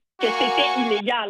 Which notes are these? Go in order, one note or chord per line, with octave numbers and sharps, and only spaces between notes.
A#3 F#4 G#5 C#6